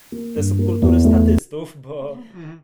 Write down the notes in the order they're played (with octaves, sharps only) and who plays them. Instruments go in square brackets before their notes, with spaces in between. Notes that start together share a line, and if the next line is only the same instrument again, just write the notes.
[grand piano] A#3
G2
A#3
E2
A3